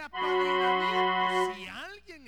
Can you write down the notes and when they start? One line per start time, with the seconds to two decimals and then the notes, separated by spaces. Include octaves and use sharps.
0.14 F#3 F#4 B5 C6